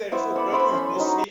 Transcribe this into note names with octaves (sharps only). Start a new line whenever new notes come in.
B3 E4 C5
A4 D5 B5
C5 E5 B5 C6
C#4 C6
F#3 D#4